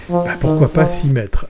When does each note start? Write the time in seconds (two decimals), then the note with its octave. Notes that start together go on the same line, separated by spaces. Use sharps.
0.10 F3
0.44 D#3
0.75 F3